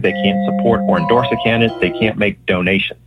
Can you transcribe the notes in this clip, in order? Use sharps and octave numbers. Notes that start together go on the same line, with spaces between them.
G3 C5 F5
B4 C#5 F5 B5 C6
E5 F5
E4 F4 B4 D#5 G5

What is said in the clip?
They can't support or endorse a candidate. They can't make donations.